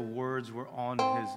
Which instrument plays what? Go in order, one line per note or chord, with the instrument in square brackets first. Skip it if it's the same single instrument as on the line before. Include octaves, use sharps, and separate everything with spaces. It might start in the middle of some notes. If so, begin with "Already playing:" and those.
Already playing: [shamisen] A3
C4